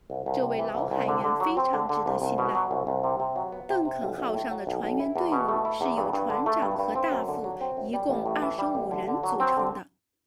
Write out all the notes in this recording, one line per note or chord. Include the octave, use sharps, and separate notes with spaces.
C2
C2
C3
E3
C2
C2
D3
D3
F#3
C4
D3
D3
C2
C2
B2
F#3
C2
C2
C3
C3
F#3
B3
C3
C3
B1
B1
A2
F#3
B1
B1
E4
E2
B2
A3
E4
E2
G2
G2
D3
A3
G2
G2
C4
F#2
D3
F#3
C4
F#2
G3
A1
A2
E3
G3
A1
D3
D3
F#3
C4
D3